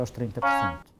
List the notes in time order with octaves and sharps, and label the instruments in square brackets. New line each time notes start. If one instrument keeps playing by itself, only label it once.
[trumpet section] C#4 [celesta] C#5 F5 A#5 C#6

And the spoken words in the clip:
aos 30%.